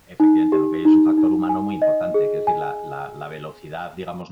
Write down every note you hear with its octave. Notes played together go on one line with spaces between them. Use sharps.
D#4
G4
D#4
D#4
G#5
D#5
G#4
G#5